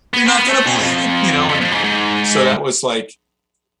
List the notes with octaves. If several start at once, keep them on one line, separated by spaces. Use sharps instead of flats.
B3
C4
B3
A3
B2
F2
F2
F2
G#2
G#2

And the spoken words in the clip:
You're not going to believe it, you know. And so that was like,